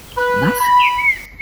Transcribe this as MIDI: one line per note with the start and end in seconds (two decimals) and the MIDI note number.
0.18 0.57 71
0.60 1.03 83